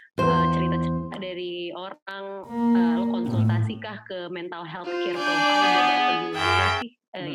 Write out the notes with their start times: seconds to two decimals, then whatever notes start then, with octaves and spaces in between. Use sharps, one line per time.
0.18 E2 C5
2.48 A#3
3.26 A2
4.84 F4 C5
5.18 D4 D5 G#5 G6
5.60 B3
5.98 G#4
6.35 F#2 E5 G5